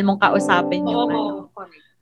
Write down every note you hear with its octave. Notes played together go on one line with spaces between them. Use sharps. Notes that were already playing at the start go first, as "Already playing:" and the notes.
G2 D3 G3 C4 D4
A#2 A3 C4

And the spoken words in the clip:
mong kausapin yung ano. Oo, correct.